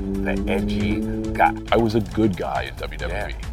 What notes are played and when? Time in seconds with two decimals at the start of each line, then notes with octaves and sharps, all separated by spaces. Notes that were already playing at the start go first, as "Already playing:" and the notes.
Already playing: G2
0.41 G#2
0.90 A2